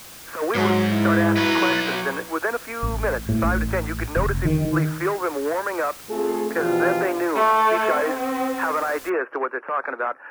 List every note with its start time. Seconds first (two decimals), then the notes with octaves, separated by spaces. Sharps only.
0.55 G#2 F#3
0.91 E4
1.37 F#3 B4
2.83 A1
3.29 A2
3.44 A1
4.16 F1
4.45 D#3
4.65 D#3
6.09 A3 C4 F4 G#4
6.56 B2 E3 F3 D4 F4 G4
7.35 A3
7.92 C4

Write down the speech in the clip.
So we would start asking questions, and within a few minutes, five to ten, you could noticeably feel them warming up, because then they knew these guys have an idea as to what they're talking about.